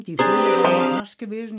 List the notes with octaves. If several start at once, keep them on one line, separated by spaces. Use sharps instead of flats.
C4 D4 G4 G#4 B4 C5 A#5 D#6
F3 F5